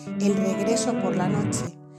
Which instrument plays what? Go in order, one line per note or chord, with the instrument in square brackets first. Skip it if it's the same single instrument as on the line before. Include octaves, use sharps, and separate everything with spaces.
[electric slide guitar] G3
A3
E4
C4
A3
B3
G3
E3
D3
A2
B2